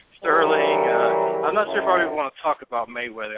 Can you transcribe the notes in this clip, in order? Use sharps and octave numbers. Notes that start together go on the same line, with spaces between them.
C#3 E3 F#3 G3 A#4
A1 F#2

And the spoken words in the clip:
Sterling. Uh, I'm not sure if I really want to talk about Mayweather.